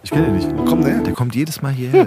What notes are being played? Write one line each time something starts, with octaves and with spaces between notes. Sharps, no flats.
D2 E4 A4
D2
B3 E4
D3
A4